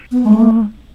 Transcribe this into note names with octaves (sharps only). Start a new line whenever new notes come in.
B3
G#3
A3